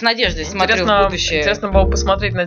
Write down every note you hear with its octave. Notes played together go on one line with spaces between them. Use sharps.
D#2 C4
G1 D#2
C#2 A#3
A#2 D3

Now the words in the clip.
надеждой смотрю Интересно, в будущее. интересно было посмотреть на